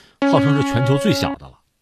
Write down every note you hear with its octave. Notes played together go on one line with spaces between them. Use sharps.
C#4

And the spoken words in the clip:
号称是全球最小的了。